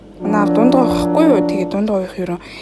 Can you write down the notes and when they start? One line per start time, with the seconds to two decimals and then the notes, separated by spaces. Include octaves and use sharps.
0.21 F3 F#3 A#3 D4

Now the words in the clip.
манай аав дундгаа байхгүй юу? Тэгээд дундгаа явах ерөн